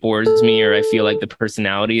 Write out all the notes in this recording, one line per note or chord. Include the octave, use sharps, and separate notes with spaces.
A4